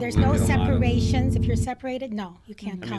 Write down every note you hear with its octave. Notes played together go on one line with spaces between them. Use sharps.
G#1 F2 A#2 A3